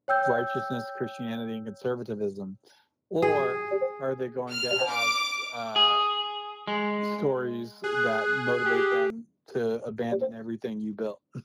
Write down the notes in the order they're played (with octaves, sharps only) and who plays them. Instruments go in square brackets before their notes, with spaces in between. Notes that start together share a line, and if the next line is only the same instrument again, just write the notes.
[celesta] C#5 G5 E6 G6
[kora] G#4
[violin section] F6
D6
[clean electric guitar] G#4
G#3
[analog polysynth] G#4 [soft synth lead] F#6
[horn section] G4